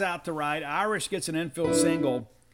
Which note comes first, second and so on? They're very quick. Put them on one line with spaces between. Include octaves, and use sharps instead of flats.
B4 E4 D4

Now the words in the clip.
out to right. Irish gets an infield single,